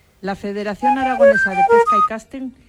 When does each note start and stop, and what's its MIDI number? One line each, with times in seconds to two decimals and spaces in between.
0.82 0.96 80
0.96 1.16 79
1.20 1.31 73
1.34 1.49 91
1.49 1.67 79
1.68 1.82 70
1.87 2.05 87